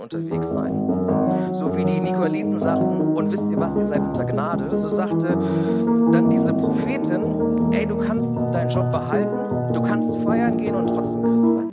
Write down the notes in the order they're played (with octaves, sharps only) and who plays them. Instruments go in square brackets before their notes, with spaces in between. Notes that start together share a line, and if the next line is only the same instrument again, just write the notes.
[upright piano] E3
E2
G#1
G#1
F#2
G#1
F#3
F#3
F#2
F#3
F#3
D#3
G#2
G#1
F#3
D#3
G#2
G#2
C#2
G#3
C#2
B2
G#3
C#2
G#3
G#3
E3
F#2
E3
A#3
A#3
E3
G#1
G#1
D#2
D#2
D#3
E1
A#3
E1
A#3
A#3
B2
B2
B2
B2
B2
G#3
B3
B2
A#2
D#4
A#2
A#1
A#1
A#2
A#1
A#2
A#3
E4